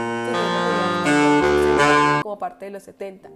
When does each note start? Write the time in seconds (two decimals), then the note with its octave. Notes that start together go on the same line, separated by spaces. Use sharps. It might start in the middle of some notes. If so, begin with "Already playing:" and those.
Already playing: A#2
0.32 F3
0.67 G2
1.04 D3
1.40 D2
1.77 D3